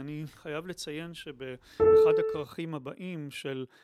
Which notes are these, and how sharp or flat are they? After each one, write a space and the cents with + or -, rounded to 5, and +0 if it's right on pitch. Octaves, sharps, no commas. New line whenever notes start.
A4 -5